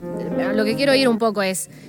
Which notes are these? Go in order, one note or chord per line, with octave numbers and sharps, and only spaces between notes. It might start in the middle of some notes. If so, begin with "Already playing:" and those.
Already playing: F3
G#3
C4
D#4
D#3
G#3